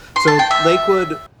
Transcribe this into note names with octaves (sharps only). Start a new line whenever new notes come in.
C6
A5
G5
E5